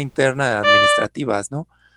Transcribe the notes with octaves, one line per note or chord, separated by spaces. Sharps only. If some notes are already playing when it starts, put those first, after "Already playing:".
D5